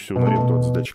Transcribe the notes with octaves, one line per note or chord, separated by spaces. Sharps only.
B2
A3
B2